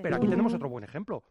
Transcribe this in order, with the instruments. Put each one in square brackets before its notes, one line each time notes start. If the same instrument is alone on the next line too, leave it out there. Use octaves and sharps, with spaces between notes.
[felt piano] F3
B3
G#3
F#3
A#3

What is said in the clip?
Pero aquí tenemos otro buen ejemplo.